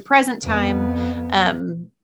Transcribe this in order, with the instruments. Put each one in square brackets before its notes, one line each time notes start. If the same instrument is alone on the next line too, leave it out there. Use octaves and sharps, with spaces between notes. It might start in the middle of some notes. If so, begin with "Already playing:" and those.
[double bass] F2 B3